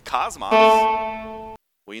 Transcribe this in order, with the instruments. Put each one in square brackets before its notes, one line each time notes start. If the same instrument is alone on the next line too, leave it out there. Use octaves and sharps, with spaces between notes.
[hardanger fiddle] A3